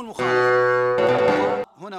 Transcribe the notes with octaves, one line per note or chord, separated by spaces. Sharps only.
B2
A2
B2
A2
G2